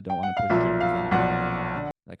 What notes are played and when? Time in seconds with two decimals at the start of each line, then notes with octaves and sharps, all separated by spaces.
0.10 G5
0.23 F#5
0.37 F5
0.50 B1 A#2 F3 E5
0.80 F5
1.11 B1 A#2 F3 F#5
1.76 D3